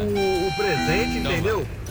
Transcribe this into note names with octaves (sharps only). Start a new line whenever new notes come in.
G5 F6
E2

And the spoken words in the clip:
o, o presente, entendeu?